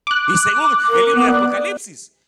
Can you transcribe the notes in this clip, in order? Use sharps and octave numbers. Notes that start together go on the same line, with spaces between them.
D6 F#6
A#4
B3
D5